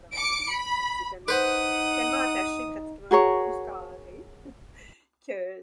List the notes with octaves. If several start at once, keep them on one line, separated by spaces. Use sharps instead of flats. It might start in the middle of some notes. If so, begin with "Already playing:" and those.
D6 C#7 D7
B5
D#4 B4 C5 F#5 D#6
F#4 G#4 A#4 C#5